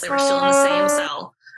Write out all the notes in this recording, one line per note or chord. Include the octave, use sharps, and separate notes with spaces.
C#4
C#4
D4